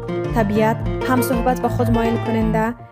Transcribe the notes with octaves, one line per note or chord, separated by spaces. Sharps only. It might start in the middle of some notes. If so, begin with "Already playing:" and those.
Already playing: A#4
F3
D3
G2
D3
A2
F3
A2 A#4
F3 A#4
F3 C5
F3
A2
A2
A2 A4
G4
A2
G4
A2 A4
E3